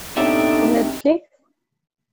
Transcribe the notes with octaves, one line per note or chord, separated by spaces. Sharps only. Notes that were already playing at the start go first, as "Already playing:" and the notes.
A2 B3 C4 D4 D#4 G4 D5 E5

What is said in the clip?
sur Netflix?